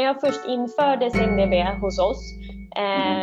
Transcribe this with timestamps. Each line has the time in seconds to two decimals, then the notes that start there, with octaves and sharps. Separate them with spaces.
0.25 F#4 A4
0.80 F#3
1.13 A1 F3 G3 A3 F#4 C#7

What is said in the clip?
jag först införde CMDB hos oss Mm.